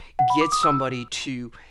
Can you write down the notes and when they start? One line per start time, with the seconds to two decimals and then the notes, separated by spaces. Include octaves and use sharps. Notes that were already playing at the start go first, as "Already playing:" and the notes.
0.19 F#5
0.30 B5
0.41 D6
0.52 D#6
0.63 E6